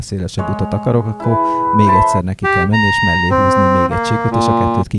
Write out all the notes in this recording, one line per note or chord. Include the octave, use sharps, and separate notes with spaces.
G#3 C#5
E4 B4
C5 E5 A5 B5
G4
A#5
C4
A#3
A#2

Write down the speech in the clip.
szélesebb utat akarok, akkor még egyszer neki kell menni, és mellé húzni még egy csíkot, és a kettőt ki